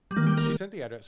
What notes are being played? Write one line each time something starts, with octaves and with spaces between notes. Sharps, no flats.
G3
D#3 A#3
G3 G4
A#3 A#4